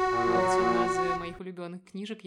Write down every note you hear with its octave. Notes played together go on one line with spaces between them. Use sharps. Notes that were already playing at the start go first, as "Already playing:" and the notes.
Already playing: F#4
A#2
F#3
A#2